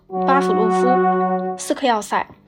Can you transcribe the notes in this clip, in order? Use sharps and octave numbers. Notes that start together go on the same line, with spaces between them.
F#3 F#4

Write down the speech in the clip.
巴甫洛夫斯克要塞，